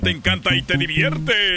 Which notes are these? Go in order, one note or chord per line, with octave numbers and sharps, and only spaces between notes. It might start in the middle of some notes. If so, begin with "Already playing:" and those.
F#2
F#2
C3
C#3
D#3